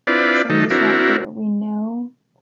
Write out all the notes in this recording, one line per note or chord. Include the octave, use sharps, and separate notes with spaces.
C4 D4 E4 F4 B4 D5
D#3 F#3 D#4 A4
C4 D4 E4 F#4 A#4